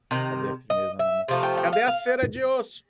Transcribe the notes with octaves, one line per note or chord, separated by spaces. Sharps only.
C3 D#3
D#5
E5
C3 F3 A3
G5
G5
F5
F5